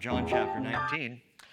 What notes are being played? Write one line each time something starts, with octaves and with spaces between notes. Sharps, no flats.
A1 E2
F4 G4 D#5 G5 A5
C3
A5 D6 D#6 F6 G6 A6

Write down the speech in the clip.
John chapter 19,